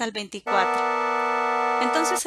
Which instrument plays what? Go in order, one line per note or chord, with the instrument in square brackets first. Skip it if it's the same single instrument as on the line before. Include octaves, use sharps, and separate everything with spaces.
[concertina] B3 A#4 D5 E5 F#5 A5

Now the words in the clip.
al 24. Entonces